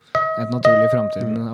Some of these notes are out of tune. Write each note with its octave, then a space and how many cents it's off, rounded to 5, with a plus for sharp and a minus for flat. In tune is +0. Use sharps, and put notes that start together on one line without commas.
D#5 +40
D#5 +5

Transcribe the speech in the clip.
et naturlig i framtiden. Mm.